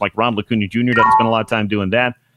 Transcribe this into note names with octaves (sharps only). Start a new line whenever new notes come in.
A5 B5 C#6 F6 A#6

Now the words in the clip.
Like Ron Acuna Jr. doesn't spend a lot of time doing that